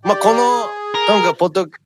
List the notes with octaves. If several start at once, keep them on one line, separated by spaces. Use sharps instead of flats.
G4 D5
G#4
A#4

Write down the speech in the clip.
まあこの、とにかくポッド、